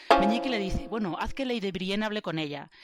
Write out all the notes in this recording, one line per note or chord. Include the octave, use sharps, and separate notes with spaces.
E3 F3 C#4